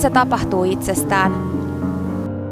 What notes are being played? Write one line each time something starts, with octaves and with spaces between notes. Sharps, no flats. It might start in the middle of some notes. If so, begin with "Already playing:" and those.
Already playing: E3
C3
E2
C3
D3
F#3
D3
F#2